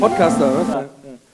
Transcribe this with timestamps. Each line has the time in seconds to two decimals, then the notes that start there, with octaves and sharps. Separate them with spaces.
0.03 G5
0.12 F5
0.21 A#1 A#2 A3 C4 E5
0.55 A#2 A3 C4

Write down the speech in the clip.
Podcaster, was? Ja,